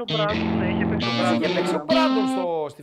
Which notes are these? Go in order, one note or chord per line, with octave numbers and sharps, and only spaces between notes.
D#3
F2 A2
A#3 D5
F3 F#3
C4